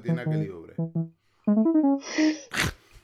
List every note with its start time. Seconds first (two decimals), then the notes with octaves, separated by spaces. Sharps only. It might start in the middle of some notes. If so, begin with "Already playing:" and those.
0.08 E3
0.26 D#3
0.78 E3
0.95 E3
1.47 G#3
1.56 A3
1.65 E4
1.74 D#4
1.83 C#4
2.18 D#4